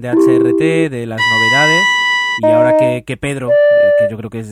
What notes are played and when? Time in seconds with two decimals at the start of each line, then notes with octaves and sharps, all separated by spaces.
0.13 E4 G4
1.19 B5
2.44 D#4
3.48 D5